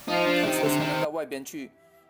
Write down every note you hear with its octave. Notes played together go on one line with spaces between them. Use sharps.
F3 D#4
D4
C3 D#3
D3
D#3